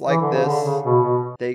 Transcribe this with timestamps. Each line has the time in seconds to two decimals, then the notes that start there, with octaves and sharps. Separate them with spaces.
0.08 E3
0.21 D3
0.33 C#3
0.45 D3
0.64 C#3
0.84 B2
1.03 B2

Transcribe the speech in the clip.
like this, they